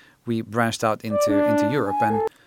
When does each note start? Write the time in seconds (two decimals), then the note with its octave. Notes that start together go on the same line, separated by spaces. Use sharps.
1.10 D5
1.27 D4
1.86 G#5
2.10 A4